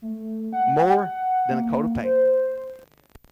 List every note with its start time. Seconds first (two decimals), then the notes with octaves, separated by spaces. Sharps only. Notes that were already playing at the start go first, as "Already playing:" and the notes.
0.02 A3
0.53 F#5
1.51 A#3
2.03 C5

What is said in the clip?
more than a coat of paint.